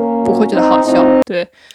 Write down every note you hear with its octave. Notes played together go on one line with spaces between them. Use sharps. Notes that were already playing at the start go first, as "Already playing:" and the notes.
Already playing: A#3 C#4
A#2 F#3
C4 D#4
A2 F3 C4 D#4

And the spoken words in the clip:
不会觉得好笑。对，